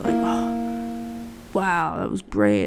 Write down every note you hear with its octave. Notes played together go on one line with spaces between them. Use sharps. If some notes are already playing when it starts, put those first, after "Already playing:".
A#3 E4